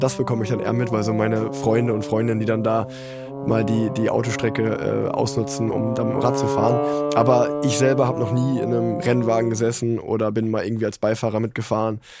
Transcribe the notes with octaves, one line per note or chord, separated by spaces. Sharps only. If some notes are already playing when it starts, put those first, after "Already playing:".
Already playing: G3
F#3
F3
C#3
D3
C3
C3
C#3
C3
C#3
C3
C#3
D3
E3
F3
F#3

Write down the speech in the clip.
Das bekomme ich dann eher mit, weil so meine Freunde und Freundinnen, die dann da mal die, die Autostrecke äh, ausnutzen, um da mit dem Rad zu fahren. Aber ich selber habe noch nie in einem Rennwagen gesessen oder bin mal irgendwie als Beifahrer mitgefahren.